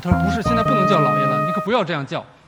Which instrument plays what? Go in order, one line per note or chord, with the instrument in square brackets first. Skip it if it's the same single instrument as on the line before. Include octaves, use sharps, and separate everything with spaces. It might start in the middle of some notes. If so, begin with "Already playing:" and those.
[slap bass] E2 E3 C4 [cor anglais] F5
[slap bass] A#1 C#3 [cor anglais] D#5
[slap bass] D3 G#3 [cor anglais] D#5